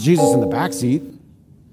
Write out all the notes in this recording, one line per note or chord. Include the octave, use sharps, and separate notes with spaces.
C#4 A#4 B4 D5 G5 G#5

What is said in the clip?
Jesus in the back seat in